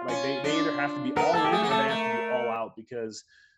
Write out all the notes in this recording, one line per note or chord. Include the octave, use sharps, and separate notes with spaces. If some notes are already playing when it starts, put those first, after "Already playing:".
Already playing: F4
C#4
D4
B3 A#4
A#3 A4
G4
A3 G#4
A#3
A3 A4
A3 A#4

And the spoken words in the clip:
Like they they either have to be all in or they have to be all out because